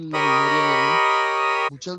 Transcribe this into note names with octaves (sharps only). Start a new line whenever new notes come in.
G4 A#4 C#5 D#5 B5 D#6